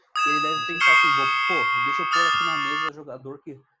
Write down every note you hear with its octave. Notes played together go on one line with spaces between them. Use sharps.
D#6 G#6 E7
C#6 F6 G6 C7 C#7 G7
D6 D#6 F6 A6 F7